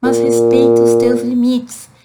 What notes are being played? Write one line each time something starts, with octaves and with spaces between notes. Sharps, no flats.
A#2